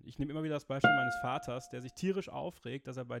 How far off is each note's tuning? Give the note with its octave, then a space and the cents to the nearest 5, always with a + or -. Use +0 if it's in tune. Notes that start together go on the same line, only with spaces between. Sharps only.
F5 +20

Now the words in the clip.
Ich nehme immer wieder das Beispiel meines Vaters, der sich tierisch aufregt, dass er bei